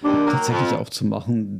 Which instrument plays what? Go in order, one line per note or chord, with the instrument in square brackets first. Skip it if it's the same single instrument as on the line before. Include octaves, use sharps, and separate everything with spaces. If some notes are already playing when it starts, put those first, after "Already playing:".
[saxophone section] D#2 [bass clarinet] D4
[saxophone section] D#3 F#3 A#3
F2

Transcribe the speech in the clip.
tatsächlich auch zu machen.